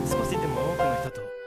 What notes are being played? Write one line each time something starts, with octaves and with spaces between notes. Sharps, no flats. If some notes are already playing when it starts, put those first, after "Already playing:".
Already playing: D2 C3 F3
C5
A4
C5
C5 F5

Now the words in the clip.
少しでも多くの人と